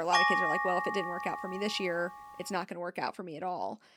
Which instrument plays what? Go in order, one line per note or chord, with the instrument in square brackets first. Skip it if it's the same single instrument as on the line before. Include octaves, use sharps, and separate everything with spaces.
[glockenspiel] G#5 C#6 D6 A#6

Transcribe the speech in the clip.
A lot of kids are like, well, if it didn't work out for me this year, it's not going to work out for me at all.